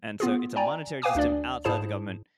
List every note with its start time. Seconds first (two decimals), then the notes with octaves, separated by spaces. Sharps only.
0.20 B3 F4 G#4
0.56 D5 G5 G#5 A#5
1.02 B4 F5 G5 G#5 D6 D#6
1.15 D2 D4 D5
1.64 G#2 E4 G#4 C5 A5 E7